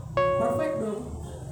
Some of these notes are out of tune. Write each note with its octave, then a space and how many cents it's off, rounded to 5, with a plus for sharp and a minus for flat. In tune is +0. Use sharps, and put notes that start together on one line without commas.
F#4 -45 C#5 +0